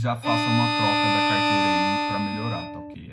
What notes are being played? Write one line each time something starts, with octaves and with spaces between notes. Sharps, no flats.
D4 D#6